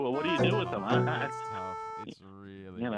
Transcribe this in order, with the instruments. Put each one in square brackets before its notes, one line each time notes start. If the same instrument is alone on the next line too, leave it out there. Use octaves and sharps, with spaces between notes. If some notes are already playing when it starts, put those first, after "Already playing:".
Already playing: [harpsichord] F4
[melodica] D#4
E4
[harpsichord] B2 F#3 A3 C4 [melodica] F4
[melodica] E4
F4
G4
[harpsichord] E2 B2 F#3 A3 [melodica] A4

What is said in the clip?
What do you do with him? I, I, it's tough. It's really, you know.